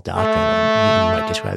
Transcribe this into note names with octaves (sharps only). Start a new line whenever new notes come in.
A3